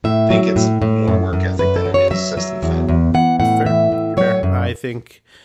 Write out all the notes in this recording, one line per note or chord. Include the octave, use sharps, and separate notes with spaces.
A2 E5
F#3
A2
A2
F#2
F#2
F#2 B4
A4
F#3
C#5
F#3 E5
F#3
E2
E2
E3 F#5
A2 F#5
E3 E5
A2
F#3 C#5
F#2